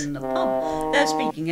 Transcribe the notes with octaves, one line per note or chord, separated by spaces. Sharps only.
C3
D#3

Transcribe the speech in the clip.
in the pub. They're speaking